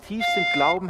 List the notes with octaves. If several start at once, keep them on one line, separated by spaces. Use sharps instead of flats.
F5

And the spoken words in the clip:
tiefstem Glauben